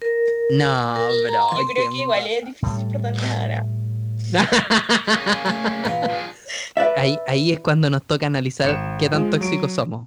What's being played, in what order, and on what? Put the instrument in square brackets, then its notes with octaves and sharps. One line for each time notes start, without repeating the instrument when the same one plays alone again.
[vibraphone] A#4
A#4
A#5
C6
[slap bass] A2 G3
[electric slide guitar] A#3 C#4 G#4
[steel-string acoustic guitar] A3
A#2 E3 B3
[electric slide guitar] F3 D4 G#4
[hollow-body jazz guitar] B4 D5 E5
[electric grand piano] G#1 C#7 E7
F3 G#3
F#3 D7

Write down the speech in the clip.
No, bro. Yo creo que igual es difícil perdonar. Ahí, ahí es cuando nos toca analizar qué tan tóxicos somos.